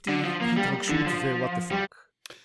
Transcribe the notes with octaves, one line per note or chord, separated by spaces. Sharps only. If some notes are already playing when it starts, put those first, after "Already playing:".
D3
F3
A#3
G3
D3
F3
G3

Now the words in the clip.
התרגשות ו-what the fuck.